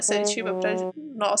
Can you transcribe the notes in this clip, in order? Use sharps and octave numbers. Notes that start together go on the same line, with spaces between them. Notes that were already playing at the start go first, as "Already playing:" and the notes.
G#3
F#3